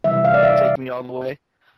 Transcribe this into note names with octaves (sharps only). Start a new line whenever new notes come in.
C3 E3 G3 E5
F5
D5
E5